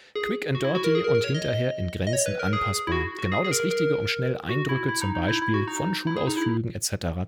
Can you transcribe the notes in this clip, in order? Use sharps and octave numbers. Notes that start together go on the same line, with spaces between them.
G#4
F#4
E4
F#4
A#4
G#4
A#4
A#4
C#5
D#5
D#5
C#5
B4
A#4
G#4
E4
F#4
F#4
G#4
G#4
A#4
A#4
F#4
E4
E4
D#4
D#4
E4
E4
F#4
D#4
E4
G#4
D#4
E4